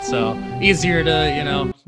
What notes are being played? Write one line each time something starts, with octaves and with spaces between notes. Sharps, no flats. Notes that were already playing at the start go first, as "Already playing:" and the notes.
Already playing: G4
B3
G3
G3
B2
C#2
B2 F#4
B2
B2
C#2
C4
G3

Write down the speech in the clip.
So easier to, you know,